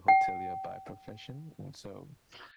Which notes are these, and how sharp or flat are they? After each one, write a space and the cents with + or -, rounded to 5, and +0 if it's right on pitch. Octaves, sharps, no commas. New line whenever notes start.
G5 -35